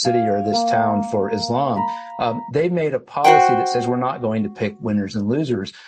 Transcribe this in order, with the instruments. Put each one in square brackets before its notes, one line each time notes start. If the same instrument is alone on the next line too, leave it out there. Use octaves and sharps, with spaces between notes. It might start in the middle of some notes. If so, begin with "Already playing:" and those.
[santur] F5 G#5 D6
A#3
A#5 B5
[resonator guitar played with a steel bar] F#4 C5 F#5 G5